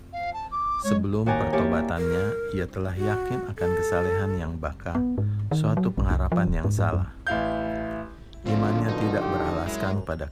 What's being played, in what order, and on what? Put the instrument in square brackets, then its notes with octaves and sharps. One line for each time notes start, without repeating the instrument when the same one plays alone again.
[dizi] F5
A5
D6
[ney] G#3 [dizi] C#5
[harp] D#2 F#4 D5 G5 G#5 A#5
A#3 E4 G4 C#5 D5 G#5
[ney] A#4
F#4
A4
[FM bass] B3
G#2
D#3
F#3
A#1
C2
F3
D1
G#2
G#2
F#2
[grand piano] A1 E4 F5 G6
[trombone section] F#2 D3 F3 [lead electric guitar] C4 D4 [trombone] F4
[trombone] B2 [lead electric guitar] D#4
[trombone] G4
[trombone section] F#2 [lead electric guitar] G#3 [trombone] E4